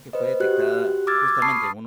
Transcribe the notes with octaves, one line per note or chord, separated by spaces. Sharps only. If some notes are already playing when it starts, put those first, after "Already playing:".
B4 C5 D#5
F#4 G4 F#6
D6 E6 F6 G#6 A6
A5 B5 C#6 D#6 C7